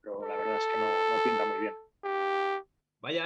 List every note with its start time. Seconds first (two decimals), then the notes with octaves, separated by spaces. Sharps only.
0.23 A4
2.04 G4